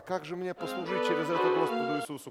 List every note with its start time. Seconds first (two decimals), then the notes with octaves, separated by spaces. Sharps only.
0.58 G#3 C4 F5
0.88 B3 A4 B4 D5
1.31 D4 F#4 G#4 A4 B4 C5
1.66 A#3 F5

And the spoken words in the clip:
как же мне послужить через это Господу Иисусу